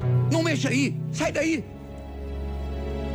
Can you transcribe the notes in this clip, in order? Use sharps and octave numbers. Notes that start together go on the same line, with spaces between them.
B2 D#3
G2 D4